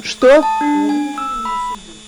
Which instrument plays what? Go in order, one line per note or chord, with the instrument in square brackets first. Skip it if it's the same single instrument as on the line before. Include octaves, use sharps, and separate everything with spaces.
[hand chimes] D#6
A5
D4
G#5
E6
B5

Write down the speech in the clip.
Что?